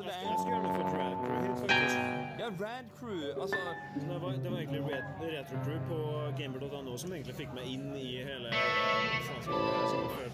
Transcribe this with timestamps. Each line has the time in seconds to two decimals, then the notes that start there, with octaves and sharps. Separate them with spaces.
0.25 F#2 A5
1.19 B2
1.69 B2 G5 G#5 A#5
3.21 C#5
3.36 G4
3.53 A6
3.67 G#5
3.95 D3
4.26 C3
4.48 D2
4.67 C#3
4.93 G#6
5.54 C3
8.52 A3 B4 C#5 E5
9.48 A1 C5 C#5 A5 B5 D6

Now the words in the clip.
det er jeg skulle gjerne fått Rad Crew hit, faktisk. Ja, Rad Crew. Altså Det var, det var egentlig Retro Crew på gamer.no som egentlig fikk meg inn i hele dette faenskapet her, som har ført